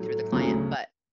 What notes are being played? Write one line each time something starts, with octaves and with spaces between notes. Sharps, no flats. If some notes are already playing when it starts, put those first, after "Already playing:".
Already playing: A2 F#3 A3
D2 C#3 F#3